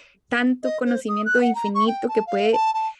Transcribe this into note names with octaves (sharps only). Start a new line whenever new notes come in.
D#5
C5
D#6
F#6
F#5
A#5
C#6
G5
A5
F5
A5
A5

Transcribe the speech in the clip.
tanto conocimiento infinito que puede